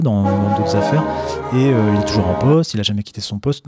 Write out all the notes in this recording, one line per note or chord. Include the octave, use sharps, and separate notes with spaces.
E3 C#4
E3
C#4
C#3
D#4
G#3
D#2
C#3
A#4
C#3 G#4
C#3 G4
E4
G#3 D#4
D#2
C#3
G#3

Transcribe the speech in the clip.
dans d'autres affaires. Et il est toujours en poste, il n'a jamais quitté son poste.